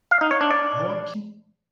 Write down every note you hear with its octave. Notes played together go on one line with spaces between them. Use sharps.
F5
D#4
C#5
D4
D5